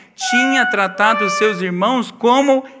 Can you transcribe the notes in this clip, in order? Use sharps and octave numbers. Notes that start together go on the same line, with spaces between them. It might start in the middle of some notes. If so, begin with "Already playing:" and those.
F#5
D5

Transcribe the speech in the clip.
tinha tratado seus irmãos como